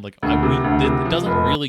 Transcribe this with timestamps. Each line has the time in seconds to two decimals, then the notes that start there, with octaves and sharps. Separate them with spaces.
0.23 D2
0.43 C3
0.64 D2
0.84 C3
1.05 F3
1.26 F1